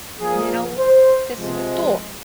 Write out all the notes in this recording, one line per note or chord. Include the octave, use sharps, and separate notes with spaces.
A#2 F3 A#3 G#4
C5
C3 F3 G#3